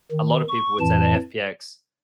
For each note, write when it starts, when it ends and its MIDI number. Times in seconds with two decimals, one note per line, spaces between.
0.11 0.42 51
0.48 0.76 85
0.80 1.15 41
0.80 1.15 45
0.80 1.15 52
0.80 1.15 81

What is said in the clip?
a lot of people would say that FPX